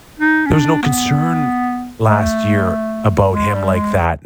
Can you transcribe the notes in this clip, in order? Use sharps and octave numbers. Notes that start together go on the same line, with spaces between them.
D#4
C#4
D4
B3
A3
G#3
G3
G#3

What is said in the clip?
there was no concern last year about him like that.